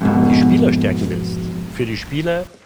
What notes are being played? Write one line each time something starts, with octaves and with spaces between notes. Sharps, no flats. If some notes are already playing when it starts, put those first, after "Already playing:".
F2 G#2 B2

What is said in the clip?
die Spieler stärken willst, für die Spieler